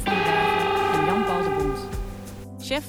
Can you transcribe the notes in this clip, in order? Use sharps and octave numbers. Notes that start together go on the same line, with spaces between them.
G4 G#4